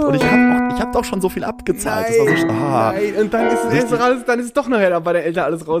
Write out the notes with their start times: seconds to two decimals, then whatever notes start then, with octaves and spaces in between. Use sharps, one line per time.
0.21 B3 B4
2.26 C3 E3 A#6 B6
3.38 E4 F#4 A#4 F5 F#5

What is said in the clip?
so. Und ich habe auch, ich habe doch schon so viel abgezahlt. das war so, ah, nein. Und dann ist, es Richtig. ist alles, dann ist doch nachher bei der Eltern alles raus.